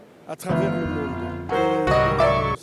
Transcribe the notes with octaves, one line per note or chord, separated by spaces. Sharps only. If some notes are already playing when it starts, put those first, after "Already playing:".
G1 E3 G#3 D4 F4 E5
F2
F#3 A#4 C5 F#5
C2 G#2 D3 F#3 G3 F#4 D#5
F#3 D5 E5 C#6 D6